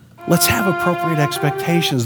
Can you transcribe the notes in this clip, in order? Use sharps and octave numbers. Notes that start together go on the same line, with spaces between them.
F4
G4